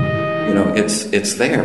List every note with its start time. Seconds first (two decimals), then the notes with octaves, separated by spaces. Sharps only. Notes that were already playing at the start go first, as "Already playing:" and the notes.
Already playing: E3 G3 G#3 D#5
0.16 E3
0.40 D#3
0.64 E3